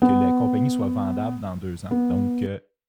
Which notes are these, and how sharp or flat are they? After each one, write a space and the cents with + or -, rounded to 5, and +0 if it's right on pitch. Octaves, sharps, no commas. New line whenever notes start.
B3 +20
B3 -20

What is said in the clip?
que la compagnie soit vendable dans deux ans. Donc, que